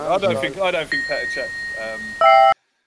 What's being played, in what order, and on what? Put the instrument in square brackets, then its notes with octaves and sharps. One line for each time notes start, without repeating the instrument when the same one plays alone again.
[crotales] A#6
[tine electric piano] E5 G5 [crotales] E6 C7